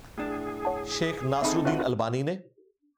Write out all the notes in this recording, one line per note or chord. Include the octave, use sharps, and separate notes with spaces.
A2 D4 G#4
C#5 F#5 A5
C4 D#4 A4 E5 B5
F4 F#4 B4 C#5 E5 F#5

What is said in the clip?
شیخ ناصر الدین البانی نے،